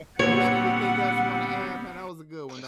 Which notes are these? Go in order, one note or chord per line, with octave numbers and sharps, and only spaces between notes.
A#2 D3 G3 B3 C4 C#5 F#5